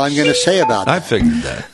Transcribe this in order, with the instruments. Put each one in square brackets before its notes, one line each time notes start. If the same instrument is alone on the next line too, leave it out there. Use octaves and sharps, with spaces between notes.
[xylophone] B4 D7 F7
A5
[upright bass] A#3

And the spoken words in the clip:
I'm going to say about that. I figured that.